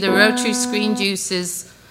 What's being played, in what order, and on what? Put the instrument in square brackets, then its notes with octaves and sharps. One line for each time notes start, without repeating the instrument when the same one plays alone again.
[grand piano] B3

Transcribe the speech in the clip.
the rotary screen juices